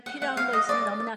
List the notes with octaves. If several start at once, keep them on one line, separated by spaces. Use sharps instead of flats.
F#5
F#5
F5
D#5
D5